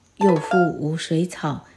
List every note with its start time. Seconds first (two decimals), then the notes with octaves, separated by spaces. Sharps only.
0.21 A5
0.28 B4
0.36 C#5
0.44 A4
0.51 F5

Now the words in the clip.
又复无水草。